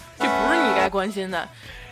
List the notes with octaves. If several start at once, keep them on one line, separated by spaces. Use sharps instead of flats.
A3 C#4 A4 B4 E5 F#5